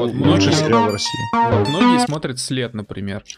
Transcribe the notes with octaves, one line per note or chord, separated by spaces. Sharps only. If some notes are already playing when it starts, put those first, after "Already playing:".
G2
D#3
A#3
D7
A#5
A#3
G#2
A5
B3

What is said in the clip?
Вот, многие- Лучший сериал России. Вот, многие смотрят «След», например.